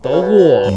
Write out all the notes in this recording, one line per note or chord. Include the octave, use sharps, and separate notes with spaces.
B2
C#3
B2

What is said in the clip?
倒过了。